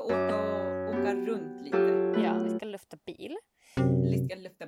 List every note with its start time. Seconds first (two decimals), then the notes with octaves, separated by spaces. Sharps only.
0.09 F#2 D6
0.92 B3 G4
1.72 F#3 F4 G4 A4
2.13 A3 B4
3.77 F#2 C3